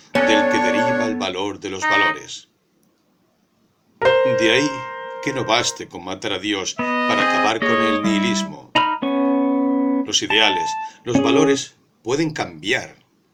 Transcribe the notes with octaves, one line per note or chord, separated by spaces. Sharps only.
B3 C#4 D4 A4 C#5
D#4
A#4 C5
B3 D#5
C4 G#4
A#3 G#4 C#5 D#5
G3 E4
D#4 A#5 B5 F6
B3 C#4 C#6
A5
C#4 G#4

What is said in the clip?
del que deriva el valor de los valores. De ahí que no baste con matar a Dios para acabar con el nihilismo. Los ideales, los valores pueden cambiar,